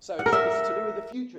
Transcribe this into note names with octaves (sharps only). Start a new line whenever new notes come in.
F#5
A#4
E5